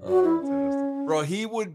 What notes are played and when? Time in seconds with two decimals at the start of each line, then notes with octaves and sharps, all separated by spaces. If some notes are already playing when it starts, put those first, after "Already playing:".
0.08 F#4
0.24 E4
0.41 C#4